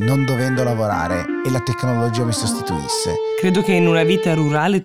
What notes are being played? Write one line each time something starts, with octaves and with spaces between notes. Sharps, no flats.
A4
A4
G4
A3
C4
D4
F4
D#4
D4
C4
A#3
G4
A#4
A4
A4
A4
A4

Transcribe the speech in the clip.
non dovendo lavorare e la tecnologia mi sostituisse. Credo che in una vita rurale